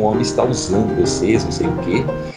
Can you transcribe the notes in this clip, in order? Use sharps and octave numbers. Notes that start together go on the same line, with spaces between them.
A#1 G#2 D#3 G4
A#1 G#2 D#3
D2 C3 F3 F4
G4
C2 C3 D#3 G#4
D2 C3 F3
F1 F2 D#3 A#4
C5
D#2 D#3 A#4
C5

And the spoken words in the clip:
homem está usando vocês, não sei o quê.